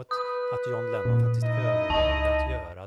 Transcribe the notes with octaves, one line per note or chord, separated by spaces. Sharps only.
B4 D#6
A#2
D#4 E4 D#5
C#2 A5